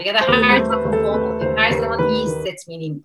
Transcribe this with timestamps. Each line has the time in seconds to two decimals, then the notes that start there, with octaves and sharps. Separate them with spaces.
0.21 C5
0.28 D#2 B4
0.41 B4
0.50 C5
0.57 A3
0.71 B4
0.85 D#2
0.93 A4
1.13 A3 B4
1.41 D#2 C5
1.71 D#2 B4
1.98 D#3 B4
2.27 D#3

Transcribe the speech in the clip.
Ya da her zaman mutlu olmalıyım, her zaman iyi hissetmeliyim.